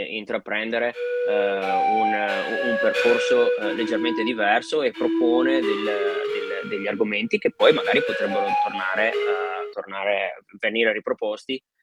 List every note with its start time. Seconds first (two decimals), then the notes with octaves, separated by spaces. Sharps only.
0.94 B4
1.61 G5
2.27 C#5
2.93 B4
3.61 E4
3.68 D#4
3.76 E4
4.94 E4
5.61 G4
5.83 G#4
6.05 G#4
6.23 G#4
6.28 A#4
7.61 A#4
7.84 B4
8.05 C#5
8.28 G5
8.45 G#5
8.78 E5
8.95 A#4
9.11 G#4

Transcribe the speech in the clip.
intraprendere Uh, un, un, percorso leggermente diverso e propone del, del, degli argomenti che poi magari potrebbero tornare, tornare venire riproposti